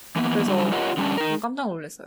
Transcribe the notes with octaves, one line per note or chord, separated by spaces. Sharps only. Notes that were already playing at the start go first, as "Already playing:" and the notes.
E3 A#3 B3
D3 F#3 G3
F4 G4 A#4 C#5 D#5 F#5
D3 G3 C#4 D4
D#4 A#4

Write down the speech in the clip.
그래서 좀 깜짝 놀랐어요.